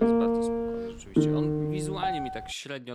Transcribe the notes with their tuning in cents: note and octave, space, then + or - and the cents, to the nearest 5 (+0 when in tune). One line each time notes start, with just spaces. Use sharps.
A#3 -10
D#3 -45
F#5 +35